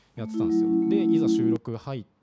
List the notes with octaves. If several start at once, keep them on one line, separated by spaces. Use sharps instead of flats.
A3
E4
F#3
C#4
A3
E4